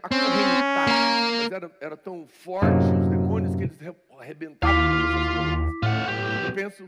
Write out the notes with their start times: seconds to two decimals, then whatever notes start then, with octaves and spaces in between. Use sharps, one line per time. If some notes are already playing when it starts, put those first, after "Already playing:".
0.12 C4 C#4
0.87 A#3 A#4
2.62 F#2 A2 C3 F#3 A#3 D#4
4.63 D#2 E4 F4 F5 D6 B6
5.83 A2 F4 F#5
6.08 B1 G4